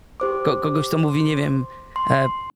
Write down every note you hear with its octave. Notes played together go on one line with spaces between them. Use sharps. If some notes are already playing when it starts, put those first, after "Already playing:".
G4 C5 D6
C6
C6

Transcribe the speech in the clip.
ko, kogoś, kto mówi, nie wiem, e,